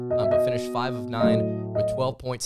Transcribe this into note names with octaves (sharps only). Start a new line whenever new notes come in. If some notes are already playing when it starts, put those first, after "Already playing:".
Already playing: B2
D#5
E5
D#5
A2 F#3 A3 D#5
D#5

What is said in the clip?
uh, but finished five of nine with 12 points.